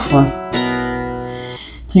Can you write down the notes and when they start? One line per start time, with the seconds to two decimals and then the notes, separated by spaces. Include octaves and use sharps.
0.06 F#3 E4
0.53 B2 B3 A#4 A#5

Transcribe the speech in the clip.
for. He